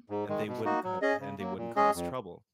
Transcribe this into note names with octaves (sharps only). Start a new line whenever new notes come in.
G#2
D#3 G#3
B2
A#3 D#4 F#4
F#3
C#4 G#4 D#5
C#3
F#3 A#3
A#2
G#3 C#4 G#4 D#5
F2